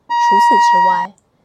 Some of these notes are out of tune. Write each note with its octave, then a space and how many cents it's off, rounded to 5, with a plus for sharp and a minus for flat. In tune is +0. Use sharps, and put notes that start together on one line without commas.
A#5 +30